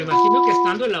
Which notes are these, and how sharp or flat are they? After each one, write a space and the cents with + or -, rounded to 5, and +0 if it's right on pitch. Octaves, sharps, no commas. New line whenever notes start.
F4 +0 F#5 -15 B5 +10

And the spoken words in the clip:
imagino que estando en la